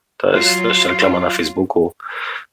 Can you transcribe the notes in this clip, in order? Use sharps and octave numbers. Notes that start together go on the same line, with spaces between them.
F#3 F4